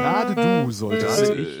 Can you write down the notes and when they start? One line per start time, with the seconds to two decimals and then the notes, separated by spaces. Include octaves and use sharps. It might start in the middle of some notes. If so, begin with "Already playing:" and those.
Already playing: B3
0.37 A#3
0.91 A3
1.17 G#3